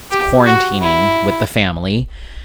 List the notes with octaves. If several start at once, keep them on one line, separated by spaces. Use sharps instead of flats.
G4
F#4
E4